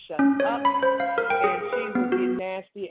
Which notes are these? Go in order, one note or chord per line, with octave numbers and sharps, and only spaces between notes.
C#4
C#5
B5
C5
F5
A#4
G5
G#4
B4
B3
F#4